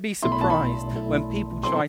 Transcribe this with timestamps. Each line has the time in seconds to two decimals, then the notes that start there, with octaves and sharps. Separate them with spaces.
0.23 B1 B2 A3 E4 C6
0.32 B5
0.41 A5
0.50 B5
0.93 B1 B2 A3 E4
1.63 B2 F#3 C4 E4 A4 C6